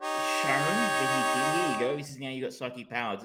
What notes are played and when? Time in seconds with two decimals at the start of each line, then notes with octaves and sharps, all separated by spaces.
0.01 D#4 G4 C#5